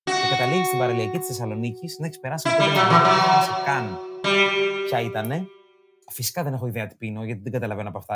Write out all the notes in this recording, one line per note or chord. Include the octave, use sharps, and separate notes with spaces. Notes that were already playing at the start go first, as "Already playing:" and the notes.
F#4
E4
G3
F#3
E3
F#3
G3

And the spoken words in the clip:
Και καταλήγει στην παραλιακή της Θεσσαλονίκης να έχεις περάσει από πέντε μαγαζιά που δεν θυμάσαι καν ποια ήταν. Φυσικά δεν έχω ιδέα τι πίνω, γιατί δεν καταλαβαίνω από αυτά.